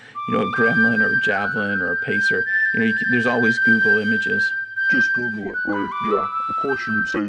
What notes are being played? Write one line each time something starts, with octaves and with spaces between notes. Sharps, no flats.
D6
G6
G6
F#6
E6
F#6
G6
G6
A6
G6
G6
A6
G6
G6
F#6
B5
D6
E6
E6
G6